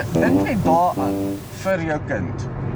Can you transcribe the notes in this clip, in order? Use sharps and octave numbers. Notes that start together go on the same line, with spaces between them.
E2
F2
G2
F2
G2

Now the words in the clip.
dink net daaraan vir jou kind.